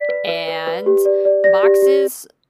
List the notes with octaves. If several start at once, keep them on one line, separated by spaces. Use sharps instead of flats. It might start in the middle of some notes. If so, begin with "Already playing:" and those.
Already playing: D5 B6
B4
B4
B4
B4
G4
D5
D5
D5 A#6
G4
G4